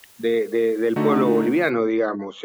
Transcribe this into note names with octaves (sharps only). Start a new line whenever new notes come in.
D3 A3 D#4 F#4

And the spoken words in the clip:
del pueblo boliviano, digamos.